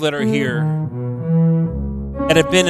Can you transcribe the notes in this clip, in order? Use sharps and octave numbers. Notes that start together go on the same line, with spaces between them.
A3
D#3
B2
E3
C#2
C#4